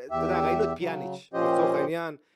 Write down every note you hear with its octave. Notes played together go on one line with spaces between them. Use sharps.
E2 G4 E5
C#3 F#3
A#2 F3 C#4 G4 C5 D#5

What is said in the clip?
אתה יודע, ראינו את פיאניץ', לצורך העניין,